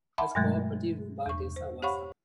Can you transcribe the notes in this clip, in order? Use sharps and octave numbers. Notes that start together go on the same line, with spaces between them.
E5 F#5 A5 B5 C6 D6
G2 B2 F#3 G#3 A3
E2 C#6
C5
G4 C#5 F5 F#5 B5 C#6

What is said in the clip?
That's called patirupa desavasa.